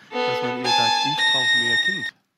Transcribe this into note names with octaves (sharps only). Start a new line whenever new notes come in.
B3 A4
G#5 A5
A#6